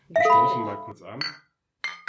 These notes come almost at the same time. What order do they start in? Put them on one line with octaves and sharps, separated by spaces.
E5 F5 A4 B5